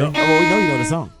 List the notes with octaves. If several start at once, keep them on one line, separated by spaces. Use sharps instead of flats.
D#4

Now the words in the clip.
Yeah. Oh, well, we know you know the song.